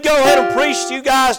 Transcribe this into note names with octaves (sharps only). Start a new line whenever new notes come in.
F4 G4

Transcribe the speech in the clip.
go ahead and preach to you guys